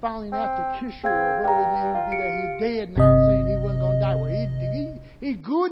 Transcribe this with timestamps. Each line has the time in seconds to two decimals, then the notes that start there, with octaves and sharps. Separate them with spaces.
0.32 C4
1.04 C4 G#4 F5 G#6
1.44 G2 G5 A#5
1.95 F4
2.12 G4 C#7 D7
2.96 G1 C3 D#5